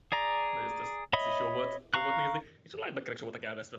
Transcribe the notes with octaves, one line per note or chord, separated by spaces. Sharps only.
G#4 D5 A#5
C#5 D#5 E5 B5 D#6
F5 A#5 C#6 F#6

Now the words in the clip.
de ezt, ezt is jó volt, jó volt nézni, és a linebackerek sem voltak elveszve,